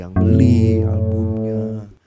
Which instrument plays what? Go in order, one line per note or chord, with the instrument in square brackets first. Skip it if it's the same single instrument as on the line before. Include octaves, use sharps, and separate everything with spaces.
[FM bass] F#2 [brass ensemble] A2